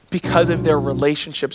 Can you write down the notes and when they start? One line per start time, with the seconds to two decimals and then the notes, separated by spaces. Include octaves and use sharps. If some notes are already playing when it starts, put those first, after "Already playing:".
0.24 C#2 B2 F#3 D4
0.48 F4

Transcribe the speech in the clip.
Because of their relationship.